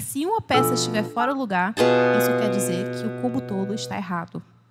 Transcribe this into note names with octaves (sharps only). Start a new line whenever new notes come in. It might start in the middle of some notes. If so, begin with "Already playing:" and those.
B2 F3 D4 A4 E6
A5 E6
B2 F4 G#4 A5